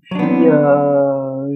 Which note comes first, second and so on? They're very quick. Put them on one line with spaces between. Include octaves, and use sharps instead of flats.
F#3 D4 B3 C4